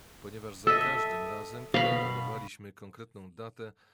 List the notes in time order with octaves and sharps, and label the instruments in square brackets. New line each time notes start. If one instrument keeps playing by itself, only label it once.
[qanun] A4 [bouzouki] D#5 E5
[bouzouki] B2 [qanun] F5 B5